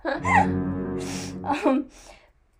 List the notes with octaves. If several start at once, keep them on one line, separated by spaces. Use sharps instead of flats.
G1 F#2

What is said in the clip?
um,